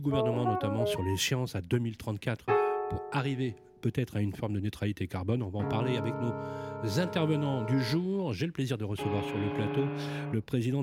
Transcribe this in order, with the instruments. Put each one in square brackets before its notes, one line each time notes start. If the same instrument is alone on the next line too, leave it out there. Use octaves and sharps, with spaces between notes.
[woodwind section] A3
G2
F#4
C#4
G#3
A#5
[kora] F#4 G#4 A4 D#5
[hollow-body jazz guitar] G#2 C#3 [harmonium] G#3 A4 A#4
[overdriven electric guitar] D3 G#4